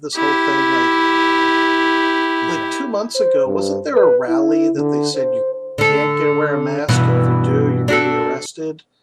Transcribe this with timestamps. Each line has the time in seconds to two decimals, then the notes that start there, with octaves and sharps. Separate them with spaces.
0.17 E4 G4
3.15 C5
3.47 G2
3.94 B4
4.28 E4
4.76 D3
5.15 C5
5.78 D3 A4
6.88 G2 B2 E3
7.88 D4 F#4 A4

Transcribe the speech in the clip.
this whole thing? Like, What's like that? two months ago, wasn't there a rally that they said you can't get to wear a mask, and if you do, you're going to be arrested.